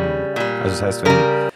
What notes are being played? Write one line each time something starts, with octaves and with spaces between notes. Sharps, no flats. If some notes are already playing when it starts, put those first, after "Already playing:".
Already playing: C#3 G3
A#2 G3
C#3 G3 A#4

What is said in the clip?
auch mitbringt. Also das heißt, wenn